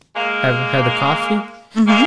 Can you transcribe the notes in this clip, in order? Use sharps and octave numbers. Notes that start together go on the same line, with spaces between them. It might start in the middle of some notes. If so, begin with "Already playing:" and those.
G#3 A#3
G#3 A#3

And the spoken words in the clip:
have had a coffee, Mm-hmm.